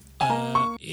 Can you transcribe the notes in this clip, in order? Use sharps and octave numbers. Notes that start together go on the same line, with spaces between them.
G#5
A#3 A#5
C#6